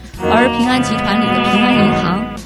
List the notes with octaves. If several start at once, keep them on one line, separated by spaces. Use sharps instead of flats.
F2 D#3 F#3 A#3
F2 C#3 F3 G#3 B3
A#2 F#3
F#2 D#3 F#3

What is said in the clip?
而平安集团里的平安银行、